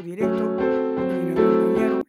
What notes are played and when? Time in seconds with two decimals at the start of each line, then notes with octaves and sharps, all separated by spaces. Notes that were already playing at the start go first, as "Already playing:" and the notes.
0.20 F#3 A3 C#4
0.58 C4 F#4 A4 C5
0.97 F#3 C4 F#4 C5
1.36 F#3 A3 C4 E4 A4
1.75 A3 C4 F#4